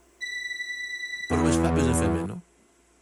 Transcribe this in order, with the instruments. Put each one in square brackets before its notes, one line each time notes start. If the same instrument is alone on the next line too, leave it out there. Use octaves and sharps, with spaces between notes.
[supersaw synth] B6
E2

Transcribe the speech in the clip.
Pour pas besoin de fermer, non?